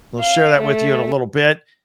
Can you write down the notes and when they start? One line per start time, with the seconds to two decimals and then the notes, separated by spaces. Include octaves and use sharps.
0.20 F5
0.59 A3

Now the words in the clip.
We'll share that with you in a little bit.